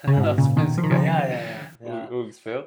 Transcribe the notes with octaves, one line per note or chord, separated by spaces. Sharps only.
C#3
G#2 B2
A#2 C#3
B2 D#3
F3
D#3
C#3 F3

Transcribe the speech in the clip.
Als mensen kijken Ja, ja, ja. Hoe, hoe ik speel.